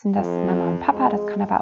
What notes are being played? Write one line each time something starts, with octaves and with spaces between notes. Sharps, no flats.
F2
G#3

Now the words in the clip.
sind das Mama und Papa, das kann aber